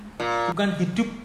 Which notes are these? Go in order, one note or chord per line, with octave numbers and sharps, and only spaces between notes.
A#2